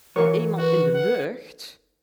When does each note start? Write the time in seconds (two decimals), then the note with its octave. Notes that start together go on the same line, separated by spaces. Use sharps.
0.16 E3 F#3 A#4 C#5 C#6
0.58 F#4 B4
0.94 F#5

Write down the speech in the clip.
eenmaal in de lucht